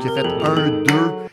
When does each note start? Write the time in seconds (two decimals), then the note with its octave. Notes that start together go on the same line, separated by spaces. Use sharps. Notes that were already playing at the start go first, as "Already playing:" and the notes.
Already playing: C3
0.08 A#4
0.17 G#4
0.24 F2 A4
0.40 G#4
0.57 D#3 A4
0.88 F#3 A4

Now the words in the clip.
qui a fait Oui, oui. 1-2,